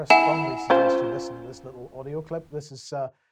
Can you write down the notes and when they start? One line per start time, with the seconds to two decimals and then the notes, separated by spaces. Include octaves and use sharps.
0.10 E4 F#5 G#5 E7
0.70 C#4 F4 C5